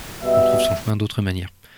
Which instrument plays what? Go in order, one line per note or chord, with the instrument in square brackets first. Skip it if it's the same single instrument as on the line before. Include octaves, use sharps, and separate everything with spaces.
[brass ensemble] B2 G3 B3 E5